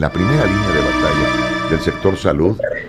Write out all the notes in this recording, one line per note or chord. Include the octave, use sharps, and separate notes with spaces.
B1 D#4 E4 D5 D6 A6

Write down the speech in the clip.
la primera línea de batalla del sector salud,